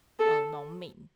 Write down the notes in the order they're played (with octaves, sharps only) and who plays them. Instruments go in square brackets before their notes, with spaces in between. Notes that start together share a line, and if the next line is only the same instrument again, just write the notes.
[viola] A4